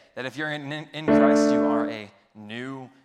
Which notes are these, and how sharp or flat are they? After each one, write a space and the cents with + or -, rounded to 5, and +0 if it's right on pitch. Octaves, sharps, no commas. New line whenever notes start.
A3 +10 D4 +0